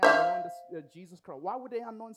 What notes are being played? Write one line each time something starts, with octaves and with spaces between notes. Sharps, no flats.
C5 E5 F5